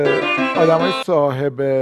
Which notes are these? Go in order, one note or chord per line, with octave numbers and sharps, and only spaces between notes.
E4 G4
D4 F4
C4 E4
A#3 D4
A3 C4